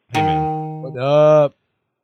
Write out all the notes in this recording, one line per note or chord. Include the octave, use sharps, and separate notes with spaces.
D#3